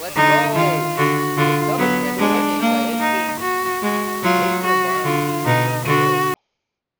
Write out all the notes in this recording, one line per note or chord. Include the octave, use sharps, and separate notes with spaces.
D3 D#4
D#3 F4
D3 F#4
D3 F4
F#3 B3
G#3 D4
A#3
D#4
F#4
G#3 F#4
F#3 F4
F#4
D3 F4
B2 D#4
D3 F#4